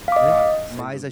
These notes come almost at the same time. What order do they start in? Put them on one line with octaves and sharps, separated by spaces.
F5 D6 D#5